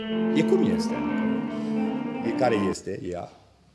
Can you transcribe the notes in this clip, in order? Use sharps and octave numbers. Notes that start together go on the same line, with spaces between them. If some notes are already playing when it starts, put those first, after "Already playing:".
Already playing: A3
F3
F3
F3
A3 A#3
A3 A#3 D4
E2 A3 C4
D3 A#3
E2 A3
D3
C4
E2 A#3
E2 A#3
C4
C2 A#3 D4
G3 D4 F4